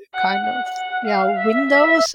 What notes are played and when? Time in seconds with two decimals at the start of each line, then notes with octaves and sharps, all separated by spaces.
0.14 F#5
0.46 F#5
0.76 F#5
1.05 F5
1.37 E5
1.67 E5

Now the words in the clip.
kind of yeah windows.